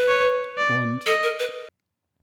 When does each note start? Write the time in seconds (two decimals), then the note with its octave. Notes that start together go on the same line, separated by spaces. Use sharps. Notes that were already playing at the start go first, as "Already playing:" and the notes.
Already playing: B4
0.08 C#5
0.58 D5
1.06 A4 D#5
1.23 A#4
1.39 B4